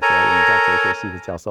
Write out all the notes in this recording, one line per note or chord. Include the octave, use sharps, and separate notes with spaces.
A4 A#4 C#5 G#5 A#5